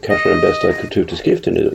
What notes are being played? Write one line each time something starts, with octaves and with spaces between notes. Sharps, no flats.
D#5